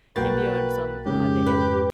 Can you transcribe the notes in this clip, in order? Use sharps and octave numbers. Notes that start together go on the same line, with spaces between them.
B1 A#3 F#4 B4 G5 A6
F2 G#2 C#3 G4
B4